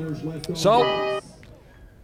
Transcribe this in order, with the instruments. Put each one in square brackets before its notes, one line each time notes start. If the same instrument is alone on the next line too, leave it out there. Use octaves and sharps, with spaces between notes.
[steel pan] G4 G#5 B5 [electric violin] D#5